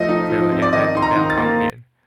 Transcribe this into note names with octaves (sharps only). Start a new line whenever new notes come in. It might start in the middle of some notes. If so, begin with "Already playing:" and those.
Already playing: F3 A3 D#5
D#4
F3
C4
D5
D#3 D#5
D#4 C6
A#5
D#3
A6
A#3